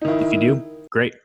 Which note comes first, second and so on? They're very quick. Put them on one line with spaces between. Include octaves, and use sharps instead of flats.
D#4 D#3 E4